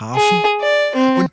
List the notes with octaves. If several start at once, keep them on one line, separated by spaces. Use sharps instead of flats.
G#4
D5
C4